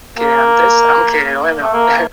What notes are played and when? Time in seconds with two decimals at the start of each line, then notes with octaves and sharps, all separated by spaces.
0.18 A#3
1.62 A3
1.73 A#3